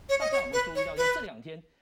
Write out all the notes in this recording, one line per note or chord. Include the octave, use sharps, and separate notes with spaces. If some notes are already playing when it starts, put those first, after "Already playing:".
C#5
D#5
C#5
B4
C#5
B4